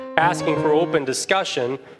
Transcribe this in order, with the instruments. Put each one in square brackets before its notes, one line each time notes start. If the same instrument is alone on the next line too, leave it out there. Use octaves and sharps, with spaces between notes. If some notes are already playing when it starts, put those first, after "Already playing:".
Already playing: [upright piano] C4
[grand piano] D#3
[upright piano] C#5
C5
[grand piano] D#3 [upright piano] A#4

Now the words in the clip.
asking for open discussion,